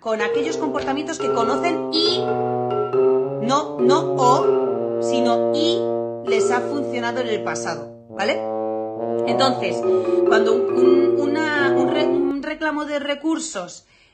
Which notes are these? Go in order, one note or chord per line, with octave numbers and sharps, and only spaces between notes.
A#4
C3 A4
C3 G#4
A4
G#4
G#4
B2 A4
A4
G#4
C3 G4
C#3
D3
C#3 F#4
C#3
G#4
C3 G#4
G4
A#2
G4
A#2 G#4
A2
A#2
B2
A#2
A2 F#4
F4
G4
G4
A#2 F4
F#4
F4
B2 F4
E4
C3
F4